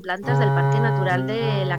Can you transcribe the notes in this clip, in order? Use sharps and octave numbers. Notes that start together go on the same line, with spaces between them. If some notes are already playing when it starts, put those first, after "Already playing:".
C#3
C3
C#3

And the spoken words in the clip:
plantas del Parque Natural de la